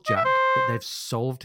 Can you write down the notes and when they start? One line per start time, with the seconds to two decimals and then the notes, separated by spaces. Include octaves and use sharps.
0.07 D#5
0.16 E5
0.25 C5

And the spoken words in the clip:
Jack that they've solved